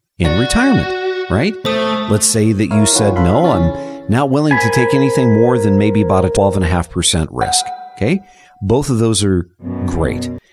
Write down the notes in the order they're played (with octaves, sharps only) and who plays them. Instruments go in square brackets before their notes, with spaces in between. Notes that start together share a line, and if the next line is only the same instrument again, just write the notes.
[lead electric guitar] F#4 [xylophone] D5
[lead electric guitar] A3 [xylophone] C5 D#6
[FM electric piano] E4 A#4 C#5 F5
D#3 F3 C#4 F4 F#4 B4
F4 A4 B4 F5 B5 C6
C#3 E3 C#4 A6
[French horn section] A#4 C5 [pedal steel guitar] G#5 B5
[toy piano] F#5
[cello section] F#2 B2